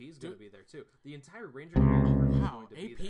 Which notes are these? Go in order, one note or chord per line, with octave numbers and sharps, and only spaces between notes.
C#2 C3